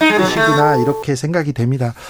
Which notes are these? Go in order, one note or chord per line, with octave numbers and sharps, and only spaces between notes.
D#4
G#3
F#3
B2
A3